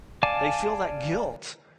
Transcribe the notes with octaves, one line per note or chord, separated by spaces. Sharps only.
D5 F5 G#5 A5 D6